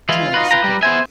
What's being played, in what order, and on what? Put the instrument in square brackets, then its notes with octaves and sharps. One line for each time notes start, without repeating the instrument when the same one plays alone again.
[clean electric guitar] E3 G#3 E4 [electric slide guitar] F4
[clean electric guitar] D#4 F#4 B4
B4 G5 A#5
[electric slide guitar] G3
[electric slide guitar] B3 E5 [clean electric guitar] G#4 C5 G#5